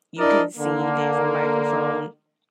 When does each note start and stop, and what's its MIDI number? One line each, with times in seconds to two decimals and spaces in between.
0.18 0.41 62
0.18 0.41 64
0.18 0.41 70
0.18 0.41 74
0.18 0.41 75
0.56 2.06 50
0.56 2.06 58